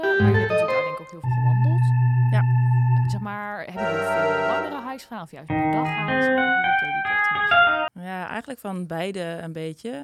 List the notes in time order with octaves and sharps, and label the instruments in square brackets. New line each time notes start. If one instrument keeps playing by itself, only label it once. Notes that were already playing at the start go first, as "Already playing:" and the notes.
[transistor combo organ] G4
G#2
A4
D#5
C5
[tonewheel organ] B2 A5
[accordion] G2 F#3 A#4 E5 G5 A#5
[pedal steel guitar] D#3
G#4
C4
F#5
G5
G#4
G#4
F5
D#4